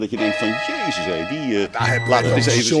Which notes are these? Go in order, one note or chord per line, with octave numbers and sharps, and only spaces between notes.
D#5 E5 G#5
A#2 B6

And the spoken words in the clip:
Dat je denkt van, jezus, hé, die eh Daar hebben laten we eens even zien.